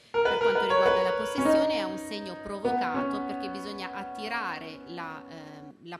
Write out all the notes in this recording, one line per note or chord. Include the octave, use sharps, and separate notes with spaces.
A#4
B4
A#4
B4
C#5
B4
C#4
D#4
B3
C#4